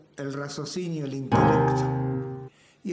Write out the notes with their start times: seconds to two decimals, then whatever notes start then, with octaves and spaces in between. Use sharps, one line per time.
1.32 D#2 C3 A#3 G#5